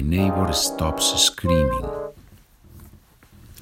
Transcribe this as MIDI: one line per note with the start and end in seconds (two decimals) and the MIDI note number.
0.16 0.58 55
0.16 0.58 60
0.16 0.58 62
0.16 0.58 63
0.16 0.58 65
0.16 0.58 68
0.64 1.27 51
0.64 1.27 52
0.64 1.27 55
0.64 1.27 61
1.47 1.78 72
1.81 2.06 50
1.81 2.06 56